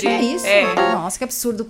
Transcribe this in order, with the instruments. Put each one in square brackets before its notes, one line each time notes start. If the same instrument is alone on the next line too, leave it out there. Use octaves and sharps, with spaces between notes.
[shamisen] A#3 [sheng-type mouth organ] C5
[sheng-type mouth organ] A4 C#5 D#6
[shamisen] F3 F#3 G4 [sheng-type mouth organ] C#5 A#5 F6